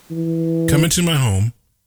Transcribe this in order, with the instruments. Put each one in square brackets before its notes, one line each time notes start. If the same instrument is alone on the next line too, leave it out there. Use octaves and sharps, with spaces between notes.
[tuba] E3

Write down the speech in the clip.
come into my home